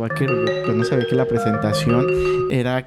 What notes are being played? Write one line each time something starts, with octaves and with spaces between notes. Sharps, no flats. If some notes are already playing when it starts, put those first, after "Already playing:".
D#3
F#4
C#5
F#4
A#4
A#4
A#4
G#3
D#3
D#3
F#4
F#4
F#4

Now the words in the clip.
vaquero. Yo, yo no sabía que la presentación era